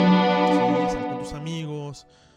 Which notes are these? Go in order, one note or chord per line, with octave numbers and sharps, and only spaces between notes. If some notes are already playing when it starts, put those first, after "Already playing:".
Already playing: F#3 B3 D4
B3